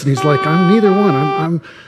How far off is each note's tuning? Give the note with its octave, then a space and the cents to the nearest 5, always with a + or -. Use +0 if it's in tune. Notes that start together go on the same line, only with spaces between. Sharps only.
G4 -35
G4 +5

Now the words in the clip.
And he's like, I'm neither one. I'm, I'm